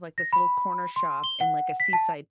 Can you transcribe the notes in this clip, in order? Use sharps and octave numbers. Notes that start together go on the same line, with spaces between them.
A#6
B5
C6
G7
F#5
B6
A5